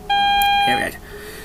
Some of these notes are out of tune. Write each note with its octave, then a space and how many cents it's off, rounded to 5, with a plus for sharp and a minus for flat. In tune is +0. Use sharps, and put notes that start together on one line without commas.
G5 +45